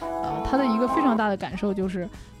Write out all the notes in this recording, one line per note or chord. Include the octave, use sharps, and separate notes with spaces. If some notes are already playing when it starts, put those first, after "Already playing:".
E3 F#5
A3
C4 A4
E3 G#3 C4